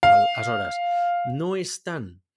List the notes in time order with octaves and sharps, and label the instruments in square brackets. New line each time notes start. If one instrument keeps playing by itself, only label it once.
[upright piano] F5